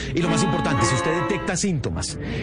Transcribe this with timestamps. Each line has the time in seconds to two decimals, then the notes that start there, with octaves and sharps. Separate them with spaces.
0.20 A3 C#4
0.72 F3 C#5
1.17 E4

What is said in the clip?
Y lo más importante, si usted detecta síntomas